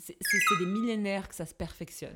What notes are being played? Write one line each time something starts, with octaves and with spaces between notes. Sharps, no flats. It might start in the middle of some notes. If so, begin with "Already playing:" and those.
G#6
C7
B6
D#7
D#6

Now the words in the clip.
c'est- des millénaires que ça se perfectionne.